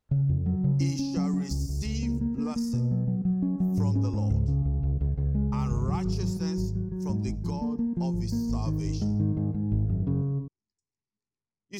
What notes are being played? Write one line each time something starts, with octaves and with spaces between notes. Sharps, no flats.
C#3
F2
F#3
C#3
C#4
C#4
F#3
C#4
C#2
C#2
C#2
A#3
A#3
A#3
A#3
B2
F#3
F#3
F#3
C#4
F#3
G#2
C#4
G#2
C#2
C#3
C#2
C#2
C#2
C#2
G#3
C#2
G#1
F#3
G#1
F#3
F#3
G#1
F#3
F#3
G#2
G#1
F3
A#3
A#3
F3
G#1
A#3
G#1
D#3
G#1
G#2
D#3
G#2
G#2
G#1
F#2
C#3